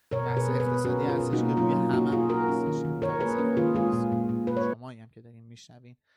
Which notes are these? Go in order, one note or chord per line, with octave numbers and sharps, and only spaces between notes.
B2 A#4 C#5
B2
G#4 B4
B3
G#4 B4
B3
C#4 F#4 A#4
C#4
F4 G#4
B2
D#4 F#4
A#3
F#3 C#4 F4
F#3
A#3 D#4 F#4
A#3 F4 G#4
A#3 F#4 A#4
C#4
D#3
D#3
D#3 A#4 C#5
A#3 G#4 B4
A#3 C#4
D#3 F4 G#4
G#3 F4 G#4
A#2
A#2
A#2
A#2 B4
C#5